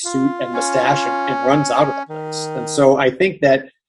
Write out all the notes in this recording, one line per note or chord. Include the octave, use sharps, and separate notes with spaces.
F4
C#4
D#3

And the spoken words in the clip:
suit and mustache and, and runs out of the place. And so I think that